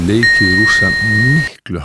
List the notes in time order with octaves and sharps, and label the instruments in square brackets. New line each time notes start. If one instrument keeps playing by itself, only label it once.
[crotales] A#6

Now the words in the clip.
leikið rúsa miklu